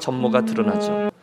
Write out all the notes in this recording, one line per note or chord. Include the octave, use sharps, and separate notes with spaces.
A3
G#3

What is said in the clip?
전모가 드러나죠.